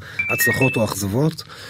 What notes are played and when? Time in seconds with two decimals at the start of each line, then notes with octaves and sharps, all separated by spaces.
0.19 D7
0.30 E7
0.40 A#6
0.51 C#7
0.61 E7